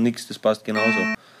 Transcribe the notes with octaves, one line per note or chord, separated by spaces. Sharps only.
A3 A#6 D7 E7